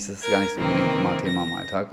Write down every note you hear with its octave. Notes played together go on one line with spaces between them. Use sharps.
A#4 G#6
C3 D#3 E3 A#3 C4
A#6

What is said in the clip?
ist das gar nicht so unbedingt immer Thema im Alltag